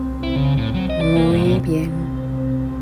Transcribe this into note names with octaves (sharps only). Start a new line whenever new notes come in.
E4
C#3
A2
F#3
D#5
D5
A#3
G#2
A#2